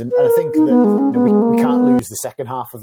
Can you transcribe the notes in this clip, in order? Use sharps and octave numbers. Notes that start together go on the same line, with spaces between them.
B4
A#4
D#4
B3
G#3
C#4
B3
G#3
A#3
B3